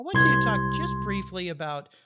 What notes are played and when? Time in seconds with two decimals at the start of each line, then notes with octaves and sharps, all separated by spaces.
0.14 C2 C6 G#6